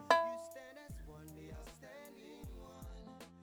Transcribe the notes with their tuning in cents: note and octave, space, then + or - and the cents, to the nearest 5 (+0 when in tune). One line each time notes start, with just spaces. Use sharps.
E4 +15